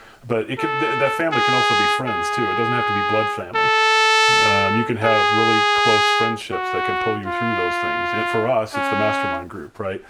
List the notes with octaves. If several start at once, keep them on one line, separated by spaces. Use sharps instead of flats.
A4
G#4
G#4
A4
G#4
F#4
F4
C#4